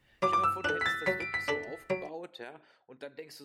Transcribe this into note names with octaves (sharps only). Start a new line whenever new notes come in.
F#3 D6
D6
E6
D4 A4 F#6
B6
A6
F#3 B6
D7
B6
D4 A4 B6
F#3 D7